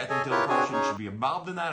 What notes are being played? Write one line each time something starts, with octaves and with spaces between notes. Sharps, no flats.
G#4 A4 C#5 D#5 G#5
E4 F4 G4 A#4 B4 C#5
C4 D4 F#4 G#4 C#5 G#5
C#4 D#4 G#4 C#5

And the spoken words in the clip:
I think Dylan Carlson should be involved in that.